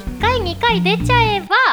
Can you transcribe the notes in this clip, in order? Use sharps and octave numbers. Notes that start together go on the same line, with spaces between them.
B3
F1
F#2
F3
A#1
G3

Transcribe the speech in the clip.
1回2回出ちゃえば